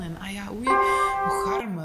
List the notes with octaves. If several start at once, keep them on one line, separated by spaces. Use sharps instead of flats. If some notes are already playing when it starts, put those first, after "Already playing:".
G4 C5